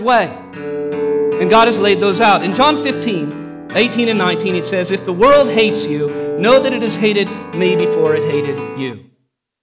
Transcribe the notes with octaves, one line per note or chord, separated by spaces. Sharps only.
F#2 B3
D3 F#3
F#2 A3
D3 F#3 B3
A2 C#4
E3 G3 D4
G4
F#4
A2 E4
E3 G3 G4
E2
B2 G3 F#4
E2 A4
B2 G3 G4
F#2
D3 G3
F#2
D3 G3
F#2 D4
E3 G3 C#4
F#2 B3
A3
E3 G3
B3
A2 B3
C#4
F#3
B3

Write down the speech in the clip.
way. And God has laid those out. In John 15, 18 and 19, it says, If the world hates you, know that it has hated me before it hated you.